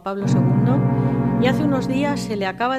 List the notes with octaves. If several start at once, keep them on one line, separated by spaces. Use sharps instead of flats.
B1 C#3 A#3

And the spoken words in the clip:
Pablo II, y hace unos días se le acaba